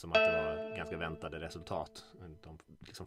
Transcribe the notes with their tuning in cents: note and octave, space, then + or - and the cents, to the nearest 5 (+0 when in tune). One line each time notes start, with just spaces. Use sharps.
A3 +0 E5 -15